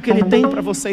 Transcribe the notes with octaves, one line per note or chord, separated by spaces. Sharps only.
G3
F#3
A4
C#4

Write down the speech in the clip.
que ele tem para você